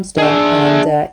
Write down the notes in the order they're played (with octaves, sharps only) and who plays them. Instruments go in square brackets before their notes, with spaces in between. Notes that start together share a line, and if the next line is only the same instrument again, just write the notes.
[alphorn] D4 [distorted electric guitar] G#4 E5